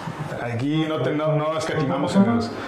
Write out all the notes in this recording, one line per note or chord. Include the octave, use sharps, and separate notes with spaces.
D#3
C3
D3
D#3
F3
F3
G3
A#3